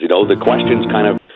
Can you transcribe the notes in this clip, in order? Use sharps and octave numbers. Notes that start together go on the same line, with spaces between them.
A2
F3 A#3 D4
A2
F3 A#3 D4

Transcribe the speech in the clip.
You know, the questions kind of